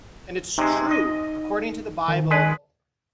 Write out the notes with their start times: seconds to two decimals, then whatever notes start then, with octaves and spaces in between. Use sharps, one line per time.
0.58 C3 G#3 D#4
0.91 D#5
2.08 D#3
2.31 G#3 B4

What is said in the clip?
And it's true. According to the Bible,